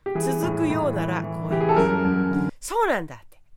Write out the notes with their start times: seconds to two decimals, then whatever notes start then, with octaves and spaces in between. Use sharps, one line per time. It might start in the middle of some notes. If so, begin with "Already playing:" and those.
0.06 G4
0.15 E3 G#4
0.42 A2
0.70 A2
0.96 E3
1.24 E3
1.50 E3 G4
1.60 G#4
1.69 A4
1.76 F#2 A#4
2.05 F#2
2.31 D3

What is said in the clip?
続くようならこう言います。そうなんだ。